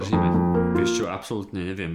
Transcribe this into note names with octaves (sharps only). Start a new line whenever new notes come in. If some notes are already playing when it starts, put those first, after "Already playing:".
F2
F2
A#3
F4